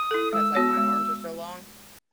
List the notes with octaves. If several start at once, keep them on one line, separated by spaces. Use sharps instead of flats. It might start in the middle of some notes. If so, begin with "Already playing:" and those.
Already playing: D#6
E4 A4
G#3 E6
B3 F#4 C#5
G#3